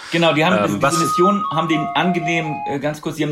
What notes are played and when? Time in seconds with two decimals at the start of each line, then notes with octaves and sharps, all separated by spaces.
0.58 E4
0.90 D#6
1.43 C#6
1.72 F5
2.43 G#5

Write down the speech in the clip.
Genau, die haben ähm, diese, diese Missionen haben den angenehmen, äh, ganz kurz, die haben